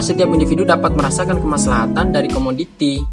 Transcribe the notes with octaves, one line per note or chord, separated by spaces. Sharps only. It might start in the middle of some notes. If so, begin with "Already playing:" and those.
Already playing: B1 A2 E3 A3
F#4
G#2 F#3 C#4 E4 A4
B4
C#5
C#5
F#2 D#3 F#3 B4
A4
F#4
G#4
C#3 G#3 B3 D#4
E4
F#4
B3 E4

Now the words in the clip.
setiap individu dapat merasakan kemaslahatan dari komoditi